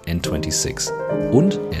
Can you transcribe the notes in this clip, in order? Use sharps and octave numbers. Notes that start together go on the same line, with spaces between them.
D#3 G3 C4 D#4 C5
A#4
C5
D#3 G#3 D4 D5